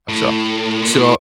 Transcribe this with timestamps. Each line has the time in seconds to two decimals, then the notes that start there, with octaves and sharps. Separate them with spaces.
0.09 A2
0.82 A#2
0.94 A2